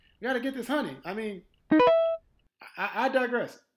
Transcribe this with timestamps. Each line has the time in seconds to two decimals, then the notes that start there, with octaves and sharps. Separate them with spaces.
1.72 D#4
1.79 B4
1.87 E5